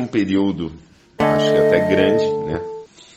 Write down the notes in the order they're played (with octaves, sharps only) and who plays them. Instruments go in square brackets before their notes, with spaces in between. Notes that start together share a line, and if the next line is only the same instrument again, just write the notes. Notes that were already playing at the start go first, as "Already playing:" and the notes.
[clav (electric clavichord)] D3 G#5 [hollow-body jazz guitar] A3 [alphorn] A4 [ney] D#5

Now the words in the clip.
um período, acho que até grande, né?